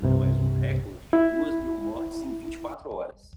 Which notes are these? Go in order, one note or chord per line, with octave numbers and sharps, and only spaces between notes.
C2 G2 C3
E4